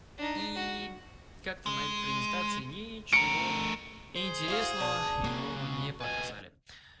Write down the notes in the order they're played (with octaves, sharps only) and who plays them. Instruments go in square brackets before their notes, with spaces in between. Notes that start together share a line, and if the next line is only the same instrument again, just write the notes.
[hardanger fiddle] D4 D#4
F#4
[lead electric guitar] G#3
[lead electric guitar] A3 A#4 [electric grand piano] C#7 D7
[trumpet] G#4 [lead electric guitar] C5
[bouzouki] E4 F#4 F5
B2 D4
[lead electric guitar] A#3 C#4 [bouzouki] F#4
[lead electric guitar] C#2 C#3
[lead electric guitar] B4 D#5 [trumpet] G#5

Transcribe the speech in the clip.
и как-то на этой презентации ничего интересного и нового не показали.